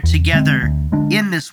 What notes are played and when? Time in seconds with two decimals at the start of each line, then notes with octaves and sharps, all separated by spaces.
0.04 E2
0.33 D3 G#3 C4
0.63 D2
0.92 D3 G#3 D4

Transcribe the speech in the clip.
together in this